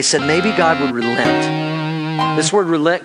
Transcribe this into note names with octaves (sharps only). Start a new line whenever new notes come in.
C4 F5
G4
D#3 C#4 D#4 F#4
G5 C6